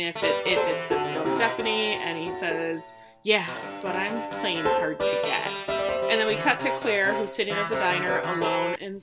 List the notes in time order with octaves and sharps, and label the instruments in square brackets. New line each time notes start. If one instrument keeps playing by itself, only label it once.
[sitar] A3
[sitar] G3 [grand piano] B4 D5
[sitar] F#3
[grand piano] D5
A4 C5
[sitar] E3
[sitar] D3 [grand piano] F#4 A4
[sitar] D3
C3
[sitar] C3 [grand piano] E4 G4
[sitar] B2
[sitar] A2 [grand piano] F#4
[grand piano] F#4
F#4
F#4 A4
[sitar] B2
A2
G2
G2
G2
G2
A2
[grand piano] A4 C5
[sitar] G3 [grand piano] B4 D5
[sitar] A3
A3
G3
[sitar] G3 [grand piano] E5
[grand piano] D5
C5 E5
[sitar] G3
D3
E3
C3
B2
C3
E3
[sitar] C3 [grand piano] C5 E5
[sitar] D3
[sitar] C3 [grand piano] B4 D5
[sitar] E3
[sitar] F#3 [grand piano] A4 C5